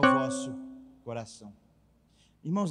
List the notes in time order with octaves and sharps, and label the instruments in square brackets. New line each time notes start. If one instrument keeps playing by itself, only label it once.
[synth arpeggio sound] C4 C#5 C#6 D6 F#6